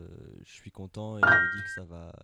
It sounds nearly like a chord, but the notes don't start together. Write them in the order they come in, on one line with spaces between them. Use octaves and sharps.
F6 G6 A#6